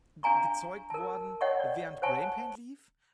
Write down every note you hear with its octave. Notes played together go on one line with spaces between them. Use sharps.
D4 F5 G#5 A#5 C#6
A#4 A5
C#5 D#5 F#5 G5 C#6
D5
C5 C#5 F#5 G#5 A5 C#6